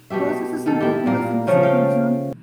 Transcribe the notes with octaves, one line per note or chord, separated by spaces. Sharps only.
B2 A3 G4 E5
D#3 A4
E4 G4
A#2 A#3
C#3 F3 A3
F5 G5